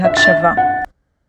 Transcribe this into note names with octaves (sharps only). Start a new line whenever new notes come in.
E5
A6
F#5